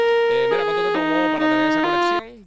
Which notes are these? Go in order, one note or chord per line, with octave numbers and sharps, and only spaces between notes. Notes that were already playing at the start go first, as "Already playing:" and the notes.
Already playing: A#4
G#4
D#4
D#4
F4